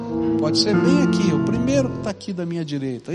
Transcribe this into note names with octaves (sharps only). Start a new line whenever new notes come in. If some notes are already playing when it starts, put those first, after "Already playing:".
Already playing: A#3
E3
A2
A2
A2
F3 A3
E3
A3
A2
C3
F1
C3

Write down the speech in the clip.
Pode ser bem aqui, o primeiro que está aqui da minha direita.